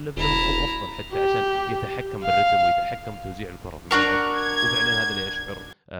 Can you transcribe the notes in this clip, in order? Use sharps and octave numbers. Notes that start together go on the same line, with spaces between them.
E1 E4 A#5
G4
F5
D4 F#4 A#4
G#6